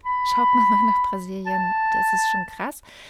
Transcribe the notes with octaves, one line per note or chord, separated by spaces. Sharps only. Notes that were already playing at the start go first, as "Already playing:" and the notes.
B5
A5